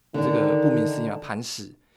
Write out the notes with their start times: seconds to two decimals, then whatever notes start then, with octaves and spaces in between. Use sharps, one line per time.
0.14 D3 D#3 D4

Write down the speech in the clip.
这个顾名思义嘛，磐石